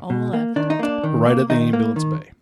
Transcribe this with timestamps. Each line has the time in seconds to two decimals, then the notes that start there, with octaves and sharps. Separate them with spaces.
0.10 B2
0.33 A#3
0.56 D#3 D4
0.70 D#4
0.79 A#3 D4
1.04 D#3
1.26 A#3
1.50 D#3 D#4
1.73 A#3
1.96 D#3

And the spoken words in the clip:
On the left. Right at the ambulance bay.